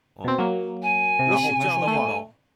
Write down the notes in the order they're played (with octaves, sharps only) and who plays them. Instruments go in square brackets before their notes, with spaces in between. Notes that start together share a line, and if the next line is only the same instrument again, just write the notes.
[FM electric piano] B2 C4
F#3 A#3
[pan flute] G#5
[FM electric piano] C3
A3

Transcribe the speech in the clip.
嗯。然后这样的话，